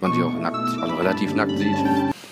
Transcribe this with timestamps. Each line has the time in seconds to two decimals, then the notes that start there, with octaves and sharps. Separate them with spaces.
0.06 B2 C#6
0.30 A3 E4
0.54 B2 E6
0.65 E6
0.78 A3 E4 D6
0.89 B5
1.02 G2 A5
1.25 D3 G3 C#4
1.49 G2 B5
1.61 A5
1.73 D3 G3 C#4 A5
1.85 G5
1.96 A5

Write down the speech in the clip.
man sie auch nackt, also relativ nackt sieht,